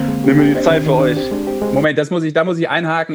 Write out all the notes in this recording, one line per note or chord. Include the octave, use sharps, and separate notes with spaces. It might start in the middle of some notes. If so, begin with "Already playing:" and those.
Already playing: D3 A#3 C4 A#4
G#3
G4
G4
C4 D4 C5
D#3
D#3
D4
C4 G4
G#3 D4
C4 G4
G#3 C4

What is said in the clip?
nehme mir die Zeit für euch. Moment, das muss ich, da muss ich einhaken.